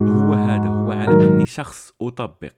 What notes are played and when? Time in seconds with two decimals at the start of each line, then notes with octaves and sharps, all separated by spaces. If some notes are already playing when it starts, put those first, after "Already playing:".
Already playing: G#2 G#3 F#4
1.07 G#2 D#3 F#3 A#4